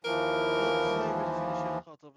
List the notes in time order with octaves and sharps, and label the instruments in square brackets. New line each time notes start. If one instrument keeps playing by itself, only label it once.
[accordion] D#2 E3 F3 [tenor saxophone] A#4